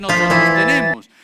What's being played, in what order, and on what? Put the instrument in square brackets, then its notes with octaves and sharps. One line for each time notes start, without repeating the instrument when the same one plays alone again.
[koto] F3 F4 [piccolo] B6
[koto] E3 E4 [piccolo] B6
[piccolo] A6